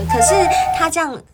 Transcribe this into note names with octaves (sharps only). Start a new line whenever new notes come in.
A5
F5
D#5
G5
F#5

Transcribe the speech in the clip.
嗯。可是他这样